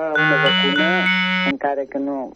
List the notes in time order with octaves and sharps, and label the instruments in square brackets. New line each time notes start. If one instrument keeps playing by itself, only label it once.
[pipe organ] D#3 [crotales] F#6
[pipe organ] F#3 [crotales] F#7
[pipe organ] F#3 [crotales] F#6
[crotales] C#7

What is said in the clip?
una vacuna, encara que no,